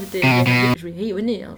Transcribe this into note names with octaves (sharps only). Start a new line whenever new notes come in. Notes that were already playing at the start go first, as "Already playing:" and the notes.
C3
B2
B2